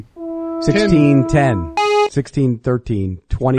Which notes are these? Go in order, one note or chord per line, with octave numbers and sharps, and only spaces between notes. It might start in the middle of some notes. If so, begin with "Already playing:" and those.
E4
G#4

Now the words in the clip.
be 16 10, 16 13, 20.